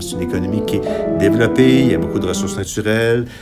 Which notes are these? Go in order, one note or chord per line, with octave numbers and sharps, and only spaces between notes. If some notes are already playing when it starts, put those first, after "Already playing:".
Already playing: F3
B3
D4
A3
F#3
G#3 D5 E5
E3
E4
B3
E3
G#3
G3
G3
G3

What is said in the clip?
C'est une économie qui est développée, il y a beaucoup de ressources naturelles,